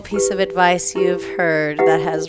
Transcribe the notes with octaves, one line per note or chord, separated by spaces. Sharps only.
E4 G4 B4
E4 G4 B4
E4 G4 B4 F#5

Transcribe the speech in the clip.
piece of advice you've heard that has